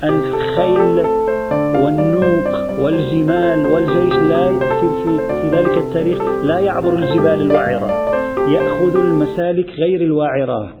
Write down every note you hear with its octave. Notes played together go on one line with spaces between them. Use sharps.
C3 G4
C3 A4
A3 D5
G4
C4 A4
A3 A4
A3 C5
D3 D5
D2 F5
G3 D5
G2 C5
C4 D5
G3 D5
D2 C5
C4
C5
A4
A3 C5
D2 C5
C3 G4
D2 G4
C3 G4
C4 C5
A4
C4
A3 A4
C5
D2 D5
D3 C5
G4
C3 A4
G3
G4
A4
C4 G4
A2 G4
C4
F4
A2
C5
A4
G2 G4
G3
D5
F5
G2
A3 D5
D5
C4 C5
A3 G4
D3 C5
C4
G4
A3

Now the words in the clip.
الخيل والنوق والجمال والجيش لا في, في, في ذلك التاريخ لا يعبر الجبال الوعرة يأخذ المسالك غير الواعرة.